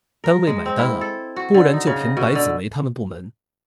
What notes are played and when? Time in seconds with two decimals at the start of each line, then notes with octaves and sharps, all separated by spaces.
0.24 A#4
0.47 G#3
0.66 C4
0.79 E4
1.01 A4
1.36 F#4
1.54 D3
1.73 D#4
1.87 C#3
2.00 D#5
2.17 B2
2.35 D3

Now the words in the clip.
单位买单啊！不然就凭白子梅他们部门，